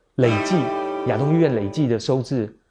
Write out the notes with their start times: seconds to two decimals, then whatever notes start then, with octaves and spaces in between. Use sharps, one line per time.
0.24 A2 G3 D#4 E4 G4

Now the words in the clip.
累计亚东医院累计的收治